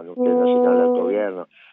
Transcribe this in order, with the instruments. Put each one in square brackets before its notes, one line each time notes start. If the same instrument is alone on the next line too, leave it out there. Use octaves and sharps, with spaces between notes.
[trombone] B3